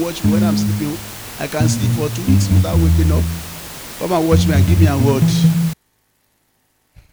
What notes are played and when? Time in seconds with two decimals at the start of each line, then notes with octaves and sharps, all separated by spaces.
0.24 G#2
1.60 A#2
1.83 A#2
2.28 G2
2.51 F#2
2.73 E2
4.32 F2
4.55 F#2
4.68 F2
4.77 F#2
5.00 A#2
5.22 E3
5.44 E3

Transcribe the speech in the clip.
watch me when I'm sleeping. I can sleep for two weeks without waking up. Come and watch me and give me a word.